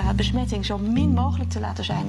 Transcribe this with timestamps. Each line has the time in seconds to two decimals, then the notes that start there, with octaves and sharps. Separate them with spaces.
0.01 C2 A#2 G3
0.96 F2 F3 A#3
1.91 C3 D#3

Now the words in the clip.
besmetting zo min mogelijk te laten zijn.